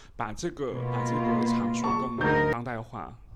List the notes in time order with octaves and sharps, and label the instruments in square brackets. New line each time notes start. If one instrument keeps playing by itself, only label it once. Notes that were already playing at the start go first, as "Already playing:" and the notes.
[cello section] B2 A#3 F4
[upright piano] A5 C#6
[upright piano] D2 G6 [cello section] D#4 A#4